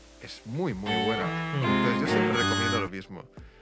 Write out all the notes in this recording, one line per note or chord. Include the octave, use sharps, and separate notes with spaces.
A2 A4 F#5
E3
C3 G#3 F4
A2 D#3 F#3 A#3
G2 D#6 F#6 G#6